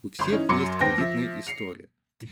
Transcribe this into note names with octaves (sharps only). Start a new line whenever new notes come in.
G1 C6
E3 C#4 D#4
F#2 F#3 C6 D6 C#7
D#2 B3 C5 G5 A#6
F3 E5
C7 C#7 F7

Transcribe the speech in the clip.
у всех есть кредитная история.